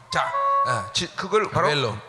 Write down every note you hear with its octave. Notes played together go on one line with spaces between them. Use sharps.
C6
E5
B5
C#5